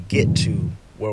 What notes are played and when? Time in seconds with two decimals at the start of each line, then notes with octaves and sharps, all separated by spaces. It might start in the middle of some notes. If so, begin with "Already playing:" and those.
0.12 G2
0.16 A#2
0.20 E2
0.24 C#3
0.27 E3